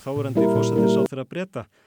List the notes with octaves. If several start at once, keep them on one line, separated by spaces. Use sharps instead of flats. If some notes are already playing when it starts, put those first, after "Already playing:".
A#2
G3 A#3 E4 A#4
A#2
G3 A#3 E4 A#4